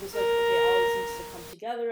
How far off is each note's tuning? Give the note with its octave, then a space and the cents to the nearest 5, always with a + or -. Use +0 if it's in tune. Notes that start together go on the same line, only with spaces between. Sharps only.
A#4 +5